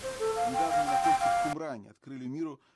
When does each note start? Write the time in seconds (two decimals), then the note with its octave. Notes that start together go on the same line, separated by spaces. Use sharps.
0.03 C5
0.20 A4
0.36 F5
0.54 G5
0.70 F5
0.86 G5
1.03 G5
1.20 F5